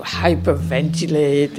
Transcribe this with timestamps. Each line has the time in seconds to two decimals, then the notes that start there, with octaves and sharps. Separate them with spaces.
0.13 F2
0.60 E3